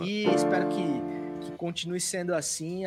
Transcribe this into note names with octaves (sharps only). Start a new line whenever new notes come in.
D3 F3 A3 D4 F4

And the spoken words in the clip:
aqui. Espero que, que continue sendo assim.